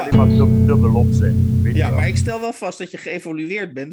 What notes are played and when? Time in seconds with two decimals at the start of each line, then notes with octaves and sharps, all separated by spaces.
0.12 F1 F#2 B2 A3